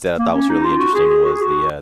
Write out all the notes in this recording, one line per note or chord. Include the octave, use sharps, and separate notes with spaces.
A#3
C#4
D#4
F4
F#4
G#4
G#4
F#4
G#4
F#4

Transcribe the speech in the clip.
that I thought was really interesting was the uh,